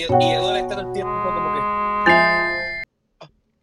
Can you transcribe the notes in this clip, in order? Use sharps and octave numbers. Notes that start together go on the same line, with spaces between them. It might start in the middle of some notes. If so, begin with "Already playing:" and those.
B2 F#4 C#5 G5
G#3
F3 E5 G#5 G6 A6 C7 F7